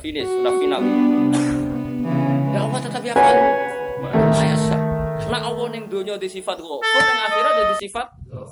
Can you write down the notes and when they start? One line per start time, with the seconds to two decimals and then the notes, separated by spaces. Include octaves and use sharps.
0.21 F#4
0.74 G3 B3 D4
1.21 C3
1.71 B3
2.04 C#3 E3
2.45 E3 G#3
3.16 B4 C#5 F#5 G#5
4.13 D#3 A3
6.83 A4
7.31 D#5